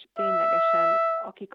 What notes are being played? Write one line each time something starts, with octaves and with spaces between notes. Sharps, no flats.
E5